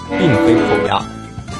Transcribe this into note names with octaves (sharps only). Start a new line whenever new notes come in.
B3 D4
E3
D3 G#3 B3
G#3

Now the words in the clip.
并非扣押。